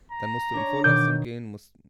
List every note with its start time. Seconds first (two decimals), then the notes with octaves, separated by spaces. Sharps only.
0.12 A#5
0.54 D4 C#5
0.84 B2 D#3 D6 G6